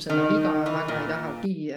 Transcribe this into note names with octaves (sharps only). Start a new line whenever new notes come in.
D#3
E3
A#2